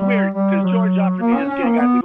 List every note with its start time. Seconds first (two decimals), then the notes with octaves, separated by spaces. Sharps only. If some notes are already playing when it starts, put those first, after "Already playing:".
Already playing: G3
0.34 G3
0.63 F#3
1.20 A#3
1.35 C#4
1.49 C#4
1.64 A#3
1.78 B3